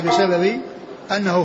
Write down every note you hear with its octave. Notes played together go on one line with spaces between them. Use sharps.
E4 F4 A#4 F5 F#5 D6